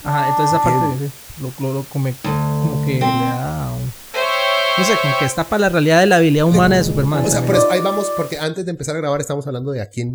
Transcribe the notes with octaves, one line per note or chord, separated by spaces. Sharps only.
D4
D2
C4
C5 C#5 E5 G5
C#2 A#2 G#3
E3 D4 G#4
D#4 F4 D5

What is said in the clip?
Ajá, entonces esa parte Entiendo. sí, lo, lo, lo come- como que le da un- no sé, como que está para la realidad de la habilidad humana de Superman. O sea, también. por eso, ahí vamos, porque antes de empezar a grabar estamos hablando de a quién